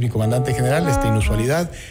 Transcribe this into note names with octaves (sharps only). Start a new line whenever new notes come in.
D3
C#4
G#3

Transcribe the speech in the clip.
mi comandante general, esta inusualidad,